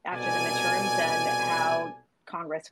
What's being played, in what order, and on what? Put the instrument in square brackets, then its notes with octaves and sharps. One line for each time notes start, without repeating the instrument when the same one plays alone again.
[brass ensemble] C2 B2 A4 D5 G#5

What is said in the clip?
after the midterms and how Congress